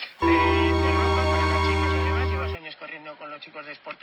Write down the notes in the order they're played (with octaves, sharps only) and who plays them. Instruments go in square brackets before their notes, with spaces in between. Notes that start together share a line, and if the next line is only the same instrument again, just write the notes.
[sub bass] E2 [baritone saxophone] G3 [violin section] D#4 C#6 [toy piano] E4 B4 B5